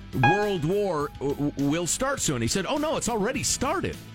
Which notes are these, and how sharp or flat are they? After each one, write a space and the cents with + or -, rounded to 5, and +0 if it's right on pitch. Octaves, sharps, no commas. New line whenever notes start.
G#5 -15